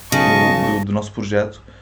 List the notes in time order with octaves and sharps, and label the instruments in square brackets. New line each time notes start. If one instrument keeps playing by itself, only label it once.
[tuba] B1 [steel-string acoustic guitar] C#3 [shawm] D#5 [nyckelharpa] A5 C#6